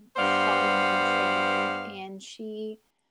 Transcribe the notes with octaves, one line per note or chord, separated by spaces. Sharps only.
G2 B3 C5 D5 F5